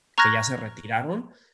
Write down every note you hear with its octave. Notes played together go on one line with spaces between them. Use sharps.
A#5 C#6 F6 F#6 G#6 A#6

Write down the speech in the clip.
que ya se retiraron.